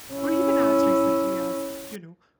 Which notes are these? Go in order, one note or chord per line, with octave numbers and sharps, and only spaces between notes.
C#4 E4